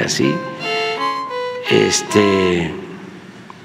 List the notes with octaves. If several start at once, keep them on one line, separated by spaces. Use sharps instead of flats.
C5
A4 F5
C#4 C6
B4
G#4
E4 C6